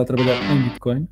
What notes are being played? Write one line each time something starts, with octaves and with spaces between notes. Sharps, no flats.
C3
B2
G2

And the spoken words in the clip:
a trabalhar em Bitcoin,